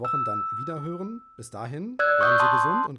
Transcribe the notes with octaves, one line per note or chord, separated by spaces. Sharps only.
E6
D5 E6 F#6 G#6
C#6 D#6 G6
A5 C6 D#6